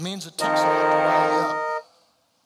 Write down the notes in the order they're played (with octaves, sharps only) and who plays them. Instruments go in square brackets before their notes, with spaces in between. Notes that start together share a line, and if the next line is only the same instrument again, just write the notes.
[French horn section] F2 D#3 [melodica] A#4 D#5